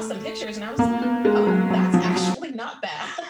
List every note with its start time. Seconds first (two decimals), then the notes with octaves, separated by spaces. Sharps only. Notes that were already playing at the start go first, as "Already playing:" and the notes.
Already playing: A3
0.79 A#3
1.02 B3
1.25 G#3
1.47 F#3
1.70 F#3
1.94 F3
2.16 F#3